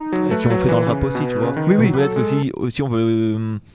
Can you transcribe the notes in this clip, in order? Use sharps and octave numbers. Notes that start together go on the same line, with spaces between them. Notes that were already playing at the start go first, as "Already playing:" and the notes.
Already playing: D#4
F#3
A3 B4
F#3
E3
C#3
B2
C#3
D#3
D#3
F#3
B4
F#3 A4
G#3